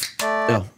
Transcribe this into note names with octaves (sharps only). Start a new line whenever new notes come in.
A3 D5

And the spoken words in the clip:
Ja.